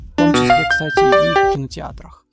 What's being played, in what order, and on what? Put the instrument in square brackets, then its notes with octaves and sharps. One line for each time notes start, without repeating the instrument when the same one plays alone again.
[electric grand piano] D4
B2
F5
G6
G4
D5
G4